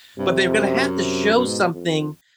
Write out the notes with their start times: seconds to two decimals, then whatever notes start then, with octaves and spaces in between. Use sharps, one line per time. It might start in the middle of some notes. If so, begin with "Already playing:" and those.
0.17 G2 C3
0.31 F2
0.44 F2
0.56 F#2
0.96 C3
1.35 F#2 B2
1.47 G#2
1.74 F2